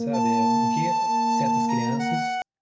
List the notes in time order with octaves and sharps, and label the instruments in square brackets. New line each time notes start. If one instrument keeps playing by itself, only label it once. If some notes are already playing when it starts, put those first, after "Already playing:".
Already playing: [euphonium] A#3
[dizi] A5
[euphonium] A#3
[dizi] A#5
F#5